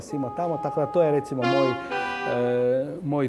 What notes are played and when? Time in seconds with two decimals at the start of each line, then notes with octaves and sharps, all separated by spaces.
0.11 G#4
1.41 C#4 F4
1.89 B3 G4 B4